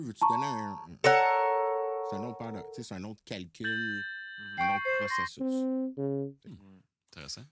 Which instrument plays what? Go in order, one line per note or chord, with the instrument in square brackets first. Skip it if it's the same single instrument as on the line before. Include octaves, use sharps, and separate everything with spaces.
[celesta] A5 A#5 C#6
[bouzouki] A4 A#4 C#5 F#5
[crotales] G6 A6 F#7
[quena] G5 [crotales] C#6 C7
[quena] C5 [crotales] C7
[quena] C6 [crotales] A#6
[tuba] C4
C#3